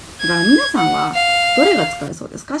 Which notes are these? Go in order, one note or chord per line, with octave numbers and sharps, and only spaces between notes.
G#6
F#5
F5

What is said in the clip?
だから皆さんはどれが使えそうですか？